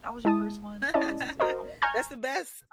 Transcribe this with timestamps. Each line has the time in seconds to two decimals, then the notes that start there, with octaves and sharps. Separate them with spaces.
0.25 G#3 E4 A5 D#6
0.94 C#4 E4 D5 D#5 A5
1.40 F#4 A#4 C5 D#5
1.82 G#5 A#5 C#6 F6 G6 G#6